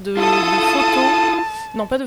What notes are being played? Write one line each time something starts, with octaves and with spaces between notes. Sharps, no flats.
E4 F4 A4 A5 D#6